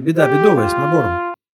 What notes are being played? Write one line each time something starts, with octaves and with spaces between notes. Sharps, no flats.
G4
F4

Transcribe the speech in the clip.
беда бедовая с набором.